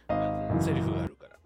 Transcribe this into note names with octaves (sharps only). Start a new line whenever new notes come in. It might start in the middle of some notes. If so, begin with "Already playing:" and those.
G#1 D#5 F5
F#2 C#3 E3